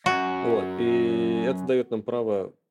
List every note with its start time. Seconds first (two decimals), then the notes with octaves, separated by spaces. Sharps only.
0.06 F#2 F#4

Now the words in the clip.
Вот. И это дает нам право